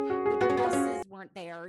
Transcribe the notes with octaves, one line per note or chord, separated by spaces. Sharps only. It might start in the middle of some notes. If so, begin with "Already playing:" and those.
Already playing: C#4 G#4
F#4
G#4
B3 F#4
C#4
B3
F4
C#4